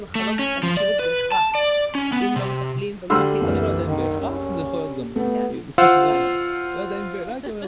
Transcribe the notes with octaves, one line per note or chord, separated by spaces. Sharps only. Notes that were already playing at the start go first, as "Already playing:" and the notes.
A3
C#4
F3
D5
B4
A5
D5
C#4
B3
C3
D2 D3 G3 C6 E6 F6
F#1 C2 E3
D#3
C#4
A3 B3
F4 C5 F5 F#5 E6